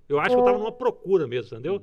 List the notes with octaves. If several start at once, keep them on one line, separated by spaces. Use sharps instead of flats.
B3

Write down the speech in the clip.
Eu acho que eu tava numa procura mesmo, entendeu?